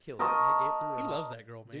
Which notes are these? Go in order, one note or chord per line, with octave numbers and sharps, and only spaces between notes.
A#4 D#5 A5 C#6